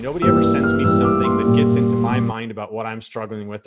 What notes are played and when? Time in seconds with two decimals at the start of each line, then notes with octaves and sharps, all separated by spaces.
0.22 G2 E3 G3 A#3 E6
0.43 E6
0.63 F6
0.84 G2 E3 G3 A#3 E6
1.04 D6
1.24 C6
1.45 A#2 G3 A#3
2.05 A#2 G3 A#3 D6